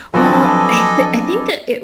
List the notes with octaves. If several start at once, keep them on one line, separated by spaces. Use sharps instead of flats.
F3 F#3 C4 D4 A4 B4 D#5 G#5